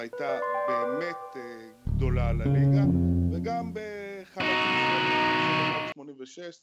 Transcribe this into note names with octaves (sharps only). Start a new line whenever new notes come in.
B4
D5
C6
G5
D6
B4
D1
C#3
F2
D#4 F#4